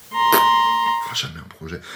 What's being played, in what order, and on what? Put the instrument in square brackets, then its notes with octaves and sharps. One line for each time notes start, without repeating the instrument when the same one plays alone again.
[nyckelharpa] A#5 C6